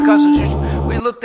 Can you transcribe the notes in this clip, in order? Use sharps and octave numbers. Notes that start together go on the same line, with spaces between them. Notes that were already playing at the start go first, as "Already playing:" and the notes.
Already playing: D4
D2 C#3